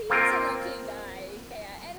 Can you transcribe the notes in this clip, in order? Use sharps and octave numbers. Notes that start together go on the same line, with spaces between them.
A#3 C4 F4 A#4